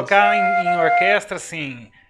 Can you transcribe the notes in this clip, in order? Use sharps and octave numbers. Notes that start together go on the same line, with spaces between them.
F5
F5